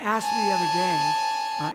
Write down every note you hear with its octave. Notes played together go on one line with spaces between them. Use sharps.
G#5 A5